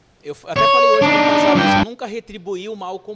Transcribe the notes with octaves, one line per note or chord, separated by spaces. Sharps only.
C#5
D4 D#4
G2 G5